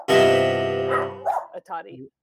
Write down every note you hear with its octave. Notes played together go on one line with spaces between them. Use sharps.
G2 C3 F3 B3 E4 D#5